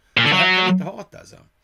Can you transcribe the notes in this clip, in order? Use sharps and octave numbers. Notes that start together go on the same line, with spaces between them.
A#2
D3
F#3